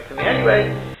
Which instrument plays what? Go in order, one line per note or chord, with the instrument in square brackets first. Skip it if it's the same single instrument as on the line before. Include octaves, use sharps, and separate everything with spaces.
[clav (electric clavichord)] C2 G4 G5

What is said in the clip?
it for me anyway.